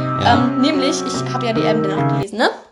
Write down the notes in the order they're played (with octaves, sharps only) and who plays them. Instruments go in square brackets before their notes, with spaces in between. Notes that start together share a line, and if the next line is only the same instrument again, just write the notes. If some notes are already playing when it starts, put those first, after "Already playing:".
Already playing: [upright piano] C3 D#4
C#4
F#3
C3
D#3
C#3